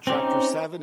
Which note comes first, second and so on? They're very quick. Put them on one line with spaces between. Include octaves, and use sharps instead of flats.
C4 G4 C#4 D#4